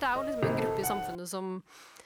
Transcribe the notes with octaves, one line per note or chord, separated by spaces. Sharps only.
D#5
G#1
A4
F#5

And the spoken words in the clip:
Det er jo liksom en gruppe i samfunnet som